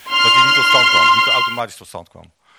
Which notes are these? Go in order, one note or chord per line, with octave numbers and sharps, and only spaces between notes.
C6 F6